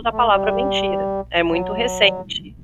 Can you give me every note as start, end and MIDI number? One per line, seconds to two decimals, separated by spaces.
0.12 0.30 57
0.35 1.21 55
1.51 2.21 54